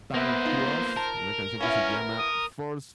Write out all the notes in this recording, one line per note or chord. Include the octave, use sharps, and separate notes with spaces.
A#3 B3 B4 C5 E5
D#4 F4
A#4 A5
A#3 B3 C#4 E4
D#6